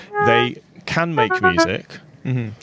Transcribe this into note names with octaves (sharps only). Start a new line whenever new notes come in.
G#4
A4
F#4
F#4
E4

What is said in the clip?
they can make music, mm-hmm.